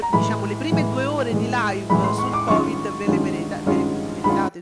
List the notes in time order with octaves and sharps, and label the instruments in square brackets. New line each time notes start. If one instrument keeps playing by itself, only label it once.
[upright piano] A#5
A2 E3 G#3 B5
A2 E3 G#3
A2 E3 G#3
A2 E3 G#3 B5
C6
C#6
D6
G2 D#3 G#3 C#4 F4 C#6
G2 D#3 G#3 C#4 F4
G2 D#3 G#3 C#4 F4
G2 D#3 G#3 C#4 F4 B5